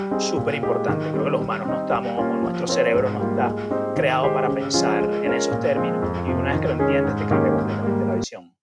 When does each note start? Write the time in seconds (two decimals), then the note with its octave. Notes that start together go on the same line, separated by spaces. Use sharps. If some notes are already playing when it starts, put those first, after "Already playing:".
Already playing: G3
0.11 C4 D#4 G#4
0.37 A#2
0.63 G#3 D#4 G4
0.88 D#3
1.14 G3 C4 G4
1.39 G3
1.65 C4 D#4
1.91 G3
2.17 A#3 C#4 F4
2.43 F3
2.68 C4 F4 A#4 C#5
2.93 G#2
3.19 G3 A#3 F4
3.45 G#3
3.71 C4 D#4 G4 C5
3.96 D#3
4.23 G#3 D#4 G4 C5
4.48 C#3
4.74 F3 G#3 C#4 F4
5.00 G#3
5.25 C#4 F4 A#4
5.51 A#2
5.76 F3 G#3 C4
6.02 F2
6.28 C3 F3
6.53 D#3
6.79 G#3 C#4 G#4
7.05 G#2
7.31 D#3 A#3 C#4 G4
7.56 G#2
7.82 G3 A#3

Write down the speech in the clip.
súper importante. Creo que los humanos no estamos, o nuestro cerebro no está creado para pensar en esos términos y una vez que lo entiendes te cambia completamente la visión.